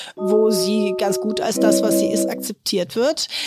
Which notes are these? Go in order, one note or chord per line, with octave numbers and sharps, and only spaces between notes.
F#4 D#5 A5 D#6
G3 C4 E4 B4 C#5 D#5